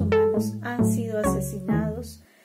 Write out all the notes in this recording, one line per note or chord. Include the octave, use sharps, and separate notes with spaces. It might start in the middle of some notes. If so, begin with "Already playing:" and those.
Already playing: F#2 E3 G#3
A4
A2 G#3
A2 F#3 A3
C#2 C#3 F#3 C#5
E2 D#3 A3